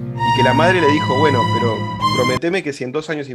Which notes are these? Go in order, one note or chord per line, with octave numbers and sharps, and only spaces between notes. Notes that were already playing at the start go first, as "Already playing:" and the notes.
Already playing: C2 A#2 F3
A#5
A1 G#2 F3 B5
A#1 G#2 D#3 C6